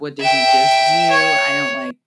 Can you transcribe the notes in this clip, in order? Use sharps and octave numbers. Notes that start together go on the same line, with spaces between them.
E5 G5
C#5